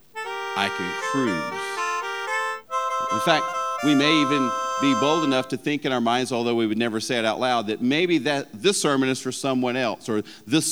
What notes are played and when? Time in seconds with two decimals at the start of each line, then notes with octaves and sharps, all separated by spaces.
0.16 A4
0.25 G4 A#4
1.01 A4 C5
1.26 A#4 D5
1.51 G4 A#4
1.76 F4 A4
2.01 G4 A#4
2.27 A4 C5
2.70 C5 E5
2.90 C5 E5
3.08 C5 E5
3.27 C5 E5
3.48 F5
3.53 C5 E5
3.78 D5 F5
4.03 C5 E5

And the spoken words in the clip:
I can cruise. In fact, we may even be bold enough to think in our minds, although we would never say it out loud, that maybe that this sermon is for someone else, or this